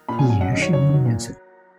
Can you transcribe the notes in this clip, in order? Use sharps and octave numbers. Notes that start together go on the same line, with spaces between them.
A#2 B5
G#5
F#3
G#5
F#2 F#5
D#5
D#3 F#3 C#5
F#2 C#5
D#3 F#3
A#2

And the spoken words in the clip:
也是因缘生。